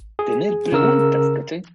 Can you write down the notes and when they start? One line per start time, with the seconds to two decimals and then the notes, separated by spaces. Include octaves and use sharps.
0.19 G#4
0.72 C#3 A#4 E6